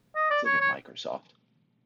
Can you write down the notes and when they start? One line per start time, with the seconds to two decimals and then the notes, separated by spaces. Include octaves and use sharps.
0.16 D#5
0.30 D5
0.46 C#5
0.60 C#5